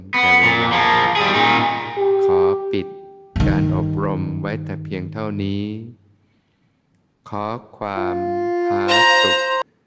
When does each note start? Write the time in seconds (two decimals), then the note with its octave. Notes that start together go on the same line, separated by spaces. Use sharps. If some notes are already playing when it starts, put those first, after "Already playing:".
0.14 B3
0.43 A#2
0.72 F3 A#3
1.16 G3 G#4
1.34 A#2 D#4
1.97 G4
3.36 G2 D#3
7.97 F4
8.89 C5 A#5